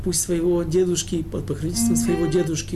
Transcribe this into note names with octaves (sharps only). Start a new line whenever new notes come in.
A#3
G4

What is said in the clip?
пусть своего дедушки, под покровительством своего дедушки,